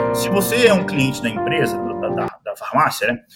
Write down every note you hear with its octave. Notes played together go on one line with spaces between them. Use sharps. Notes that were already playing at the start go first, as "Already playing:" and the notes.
Already playing: C2 A#2 F3 C4 A#4 C5 D5
G1 G2 G3
F4
A#2 F3 G4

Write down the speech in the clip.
Se você é um cliente da empresa, da, da, da farmácia, né,